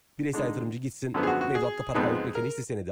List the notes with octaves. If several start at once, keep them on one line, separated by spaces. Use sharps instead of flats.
D3 G#3 D#4
F#2 D3 F3 B3
G#4
F#4
F#4
G#4
F2 F3 G#3 B3 D#4
A#4